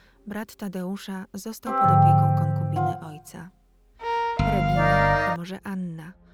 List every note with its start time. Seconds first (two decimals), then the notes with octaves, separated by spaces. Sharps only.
1.66 C4 G4
1.84 G#2 D3 F3
2.76 F4 F#5
4.02 A#4
4.39 G1 F5
4.75 D#4 A#4 D5